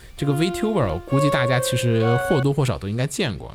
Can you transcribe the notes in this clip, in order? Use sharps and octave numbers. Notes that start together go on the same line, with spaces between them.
F4
C#5
C5
C#5 F#5